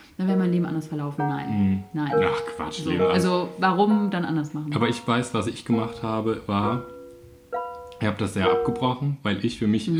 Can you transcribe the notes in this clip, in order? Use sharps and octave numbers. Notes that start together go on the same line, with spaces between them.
F4 A#4 D#5
C#4 G#4 C#5 F#5 A#5
A#4 C#5 F5 G#5
A#4 D#5 G#5 C#6
B4 F5 A#5 C#6
B4 F5 A#5 C#6
A#4 F5 G#5 C#6
C#4 F4 B4
B4 F5 B5
F4 A#4 C#5 F#5